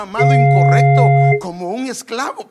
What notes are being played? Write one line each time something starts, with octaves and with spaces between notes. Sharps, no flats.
C#3 F5